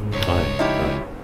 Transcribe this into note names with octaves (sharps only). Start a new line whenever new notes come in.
C#2 C#5
F3 D#4 E4 G4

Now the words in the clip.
のが、はいはい。